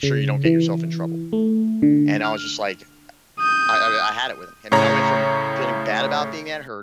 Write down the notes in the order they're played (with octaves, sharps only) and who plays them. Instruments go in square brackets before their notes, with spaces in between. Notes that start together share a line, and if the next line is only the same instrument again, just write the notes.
[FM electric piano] C#3
E3
A3
D3
F6
[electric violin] D#6 G6
[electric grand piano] A2 C#3 C#5 A#5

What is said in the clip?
sure you don't get yourself in trouble. And I was just like, I, I, I had it with him. I mean, I went from feeling bad about being at her